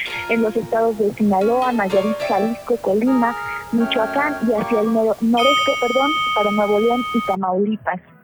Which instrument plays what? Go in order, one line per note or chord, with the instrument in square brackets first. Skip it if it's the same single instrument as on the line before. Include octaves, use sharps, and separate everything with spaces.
[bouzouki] F4 A#4 G#5
C#4
D#4 A4
D#4 F4 C#5 D5
C#5 D5 E5 G5
[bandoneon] G#4 A#4 F6
F#2 A3 C#5 G5 F6
A#2 A#3 G4 C#6 D6
[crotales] D#6 C#7 D#7 G7